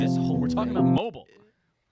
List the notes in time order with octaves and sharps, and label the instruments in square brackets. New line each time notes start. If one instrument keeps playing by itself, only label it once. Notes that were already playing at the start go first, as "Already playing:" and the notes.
Already playing: [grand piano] C3 F3
E2
C3 F3